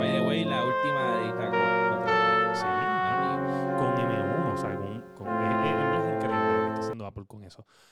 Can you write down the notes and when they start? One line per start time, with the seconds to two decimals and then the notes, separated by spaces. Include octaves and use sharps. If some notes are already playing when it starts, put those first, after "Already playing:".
Already playing: A2 F3 A3 D#5
0.46 C5
1.00 A#2 F#3 A#3
1.52 A#4
2.05 A4
2.59 F#4
3.12 C#3 F#3 C4
3.65 F4
5.24 A2 A3 C4 F4
6.30 A4